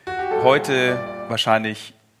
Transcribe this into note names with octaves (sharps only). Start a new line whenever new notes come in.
F#4
G4
A#2 G3 A4
D5
D5